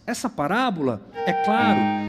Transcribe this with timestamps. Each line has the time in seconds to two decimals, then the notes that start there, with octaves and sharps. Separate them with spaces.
1.14 A#4 G5
1.58 G#2 D#4